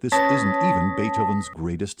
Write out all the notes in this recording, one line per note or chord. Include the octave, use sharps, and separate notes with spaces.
C#4 B4 C#5 A5 D#6 A#6 B6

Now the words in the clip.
this isn't even Beethoven's greatest